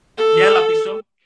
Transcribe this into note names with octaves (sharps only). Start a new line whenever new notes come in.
A4